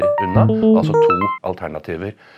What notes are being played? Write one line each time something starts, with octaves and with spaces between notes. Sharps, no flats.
D5
A#5
A2
A3
A3
D#3
A#4
E6
C6